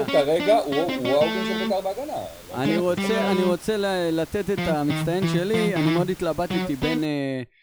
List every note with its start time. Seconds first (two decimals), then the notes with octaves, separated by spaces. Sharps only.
0.08 C#4
0.40 D4
0.72 C#4
0.89 C4
1.05 C#4
1.21 A3
2.65 G#3
2.98 G3
4.58 F3
4.90 D#3
5.23 E3
5.54 F3
5.76 D#3
5.87 E3
6.51 F#3
6.83 B3